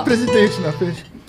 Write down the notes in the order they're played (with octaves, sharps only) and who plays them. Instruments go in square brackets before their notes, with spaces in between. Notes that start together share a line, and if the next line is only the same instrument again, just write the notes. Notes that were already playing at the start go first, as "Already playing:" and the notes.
Already playing: [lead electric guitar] A2
[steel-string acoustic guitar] A4
B4
[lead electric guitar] B2 [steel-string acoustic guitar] A4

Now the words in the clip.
presidente na frente.